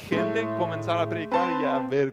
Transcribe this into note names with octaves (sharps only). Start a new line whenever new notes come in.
A2 G#3 A3
C4 B4 A5 C6